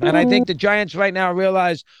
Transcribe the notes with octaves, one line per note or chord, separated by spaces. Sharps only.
F4
D#4
B3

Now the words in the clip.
And I think the Giants right now realize